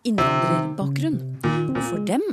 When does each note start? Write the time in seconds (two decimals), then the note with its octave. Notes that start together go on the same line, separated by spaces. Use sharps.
0.18 C3 F3
0.44 F3
0.50 D#3
0.81 C#3
1.13 C3
1.44 A#2 D#3
1.69 C4
1.75 A#2
1.82 A#3
1.94 G#3